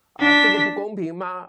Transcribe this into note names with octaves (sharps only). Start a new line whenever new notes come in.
D4 B6